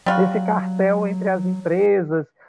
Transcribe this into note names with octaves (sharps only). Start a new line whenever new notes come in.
F#3 G3 F4 F#4